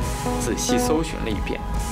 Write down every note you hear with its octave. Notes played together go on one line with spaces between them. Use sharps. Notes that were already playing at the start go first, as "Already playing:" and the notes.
Already playing: B2 B3
B3
B3